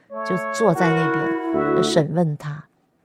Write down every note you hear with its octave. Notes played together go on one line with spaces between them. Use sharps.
A3 C#5
E4 F#4 A#4
D2 F#4 E5